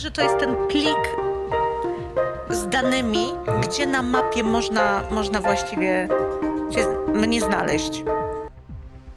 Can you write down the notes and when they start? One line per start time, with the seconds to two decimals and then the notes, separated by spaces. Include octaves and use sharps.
0.20 G4 A#4 D5 F5
0.53 G4
0.85 A#4 D#5 A#5
1.18 G4
1.52 A#4 D#5 A#5
1.84 F4
2.17 C5 D#5
2.50 F4
2.82 C5 D#5
3.15 F4
3.48 A4 D#5
3.81 F4
4.14 A4 D#5
4.46 G4
4.78 C5 F5 A5
5.12 G4
5.44 C5 F5 A5
5.77 D#4
6.10 G4 C5 D#5
6.42 D#4
6.75 G4 C5 D#5
7.08 D#4
7.41 A4 D#5
7.73 D#4
8.07 A4 D#5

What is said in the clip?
że to jest ten plik z danymi, Mhm. gdzie na mapie można, można właściwie się, mnie znaleźć.